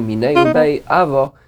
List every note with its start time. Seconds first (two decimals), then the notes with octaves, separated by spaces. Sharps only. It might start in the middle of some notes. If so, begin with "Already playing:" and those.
0.35 F4
0.45 D#4
0.54 B3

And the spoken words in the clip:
Mineu Bei Avo